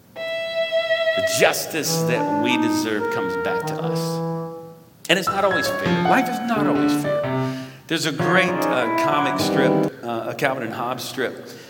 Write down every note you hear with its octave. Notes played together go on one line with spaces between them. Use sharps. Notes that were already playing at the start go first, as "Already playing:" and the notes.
E5
E3
D4
D#4
A#4
D#3
E3
E6
G#6
C#5
F3
F#5
D3
D3
D5
C3
F3 F#3 F4 C#5
C#4 D#4 G#4 C5 D5
E4
F#3 E4 F#5 C6 D6
D#3 E3 G3 B3 C4